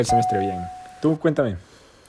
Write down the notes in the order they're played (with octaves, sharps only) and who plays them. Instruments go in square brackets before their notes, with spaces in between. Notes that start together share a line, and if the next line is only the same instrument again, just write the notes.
[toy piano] F#5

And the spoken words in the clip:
el semestre bien. Tú cuéntame.